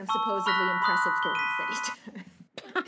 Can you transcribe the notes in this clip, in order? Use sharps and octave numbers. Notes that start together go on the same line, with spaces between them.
A5 C#6 E6
B5 C#6 F6 F#6 A#6 B6
B5 C6 D#6 F#6
G7
B6 D#7